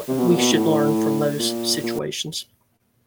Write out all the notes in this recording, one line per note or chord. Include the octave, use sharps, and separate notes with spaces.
C3
B2
A#2
B2
A2
A#2
A#2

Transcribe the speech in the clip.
we should learn from those situations.